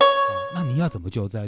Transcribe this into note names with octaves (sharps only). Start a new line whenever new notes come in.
C#5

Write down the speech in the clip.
啊，那你要怎么救灾？